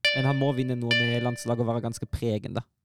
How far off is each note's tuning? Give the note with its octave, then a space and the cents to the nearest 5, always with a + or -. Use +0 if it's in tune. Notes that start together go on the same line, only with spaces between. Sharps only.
D5 -5
D5 +5